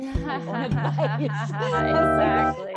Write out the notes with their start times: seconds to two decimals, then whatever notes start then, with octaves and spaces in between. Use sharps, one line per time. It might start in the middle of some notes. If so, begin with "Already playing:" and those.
0.15 E3
0.71 D3
1.72 D#2 E5 G5